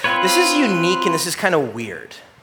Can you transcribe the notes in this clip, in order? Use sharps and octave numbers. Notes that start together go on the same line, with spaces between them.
C4 F4 B4 C#5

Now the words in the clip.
This is unique and this is kind of weird.